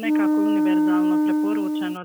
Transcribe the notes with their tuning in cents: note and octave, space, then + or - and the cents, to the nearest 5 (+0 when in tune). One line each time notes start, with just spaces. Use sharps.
D#4 -40